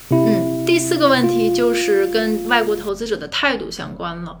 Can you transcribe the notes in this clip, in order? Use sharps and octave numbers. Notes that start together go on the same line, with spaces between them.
C3 E4
F4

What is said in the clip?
嗯，第四个问题就是跟外国投资者的态度相关了。